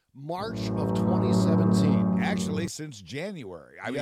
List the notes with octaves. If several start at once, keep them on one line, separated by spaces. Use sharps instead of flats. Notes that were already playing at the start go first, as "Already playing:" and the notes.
A1 F#2